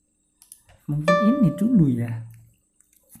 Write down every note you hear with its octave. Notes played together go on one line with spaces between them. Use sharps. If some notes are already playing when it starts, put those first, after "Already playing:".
D5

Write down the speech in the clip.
mungkin ini dulu ya.